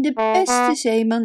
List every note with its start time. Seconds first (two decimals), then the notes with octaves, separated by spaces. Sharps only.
0.17 A3
0.48 B3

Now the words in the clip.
de beste zeeman